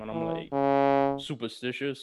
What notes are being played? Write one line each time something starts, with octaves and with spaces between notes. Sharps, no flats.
E3
C#3